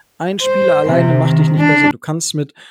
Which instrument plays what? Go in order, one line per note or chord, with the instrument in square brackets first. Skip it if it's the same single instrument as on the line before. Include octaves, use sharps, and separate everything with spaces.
[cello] C5
C3
D#3
D4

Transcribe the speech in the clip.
ein Spieler alleine macht dich nicht besser. Du kannst mit